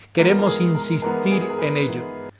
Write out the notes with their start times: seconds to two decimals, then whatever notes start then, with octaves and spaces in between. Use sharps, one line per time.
0.19 G#2 E3 G#3 B3 A#4
0.39 A#4
0.46 G#4
0.75 A#4
1.02 G#2 E3 G#3 B3 A#4
1.31 G#4
1.42 G#4
1.50 A#4
1.58 G#4 B4
1.87 G#2 E3 G#3 B3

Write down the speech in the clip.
queremos insistir en ello.